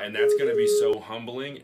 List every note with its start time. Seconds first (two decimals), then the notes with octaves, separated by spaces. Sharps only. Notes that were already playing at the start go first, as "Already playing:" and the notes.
0.18 G#4
0.40 G#4
0.46 A#4
0.55 G#4